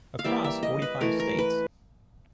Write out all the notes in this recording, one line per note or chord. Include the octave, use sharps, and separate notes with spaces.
F5
E3 G3 A#3 E5
E5
D#5
B4
E3 A3 A#4
A#4
B4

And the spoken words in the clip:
across 45 states.